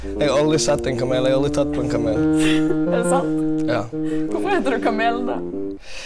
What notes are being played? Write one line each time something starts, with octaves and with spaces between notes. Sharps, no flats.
G2
G#2
A#2
A#2
D3
D#3
D#3
F3
F3
D#3
D#3
D#3
G#2
G2
G2
G2
F2
G2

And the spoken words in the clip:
Jeg har aldri sett en kamel. Jeg har aldri tatt på en kamel. Er det sant? Ja. Hvorfor heter du Kamelen, da?